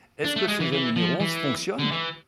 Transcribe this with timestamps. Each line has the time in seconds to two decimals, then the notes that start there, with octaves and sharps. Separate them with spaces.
0.24 D4
0.36 A3
0.48 G#3
0.60 E3
0.72 E3
0.96 F3
1.20 E3
1.79 D3
1.92 E3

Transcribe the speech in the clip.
est-ce que ces gènes numéro 11 fonctionnent